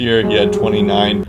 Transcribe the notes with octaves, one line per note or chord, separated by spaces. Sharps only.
F#3 G#3
G3
F#3
G3